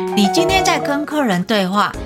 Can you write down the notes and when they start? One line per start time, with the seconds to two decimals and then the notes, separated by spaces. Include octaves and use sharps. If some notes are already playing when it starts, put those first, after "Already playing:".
Already playing: F#3
0.12 G5
0.24 F#5
0.37 D#3 E5
0.59 F#5
0.82 E5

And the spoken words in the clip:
你今天在跟客人对话，